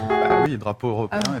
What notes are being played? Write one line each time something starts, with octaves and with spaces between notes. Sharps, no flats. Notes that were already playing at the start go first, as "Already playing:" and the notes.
Already playing: A2
F#4 G#4
F3 F#4 G#4